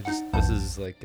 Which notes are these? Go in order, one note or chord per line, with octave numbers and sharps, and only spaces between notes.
D#4 F#5
A#1 E2 G2 F#5 A5 G6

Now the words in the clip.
just this is like